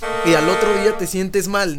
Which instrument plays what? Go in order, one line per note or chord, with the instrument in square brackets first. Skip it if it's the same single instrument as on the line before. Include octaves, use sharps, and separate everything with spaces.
[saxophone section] A3 A#3 D#5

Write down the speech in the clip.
y al otro día te sientes mal,